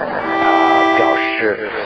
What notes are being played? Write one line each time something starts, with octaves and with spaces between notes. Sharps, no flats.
E4 G4